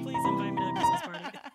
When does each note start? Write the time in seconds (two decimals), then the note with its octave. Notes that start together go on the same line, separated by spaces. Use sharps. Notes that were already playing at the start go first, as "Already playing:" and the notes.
Already playing: C3 E3 A3
0.14 A#5
0.24 C3 E3 G3 B3 B5
0.57 A#5
0.83 A#5